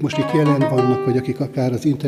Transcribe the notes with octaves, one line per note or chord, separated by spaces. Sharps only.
D#4
C#4
B3
C#4
D#4
G4